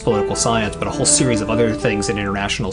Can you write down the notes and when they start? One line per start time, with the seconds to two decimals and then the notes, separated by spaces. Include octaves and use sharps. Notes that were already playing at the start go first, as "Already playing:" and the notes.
Already playing: A3
0.11 G4
0.21 E2
0.32 E4
0.53 E2 E4
0.85 D3 E4
0.93 D4
1.00 C4
1.07 D4
1.17 G3 D4
1.49 G2 D4
1.82 G2 G4
2.14 E3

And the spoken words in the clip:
political science, but a whole series of other things in international